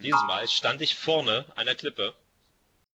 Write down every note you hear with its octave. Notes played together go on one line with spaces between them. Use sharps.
G#5 A#5 B5 C#6 D#6 F6